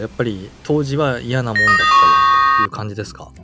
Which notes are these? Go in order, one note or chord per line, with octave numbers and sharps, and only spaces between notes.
A#6
D#6
G6
C#6